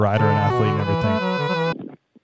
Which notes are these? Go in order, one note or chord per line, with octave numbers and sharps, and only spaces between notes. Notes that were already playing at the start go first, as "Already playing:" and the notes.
D3 A4
D3
B2 F#4
D3
E3 B4
A3
F#3
D3
F#3
E3